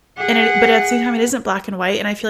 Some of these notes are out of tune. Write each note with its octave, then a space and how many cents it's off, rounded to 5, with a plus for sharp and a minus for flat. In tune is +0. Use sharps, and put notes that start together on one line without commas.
G#4 -30 F#5 +0